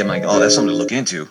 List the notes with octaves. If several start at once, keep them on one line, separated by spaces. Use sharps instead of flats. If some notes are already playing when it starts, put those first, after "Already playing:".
Already playing: C5 D#5
D#3
D4 G#4 C5
D4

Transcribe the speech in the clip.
I'm like, oh, that's something to look into.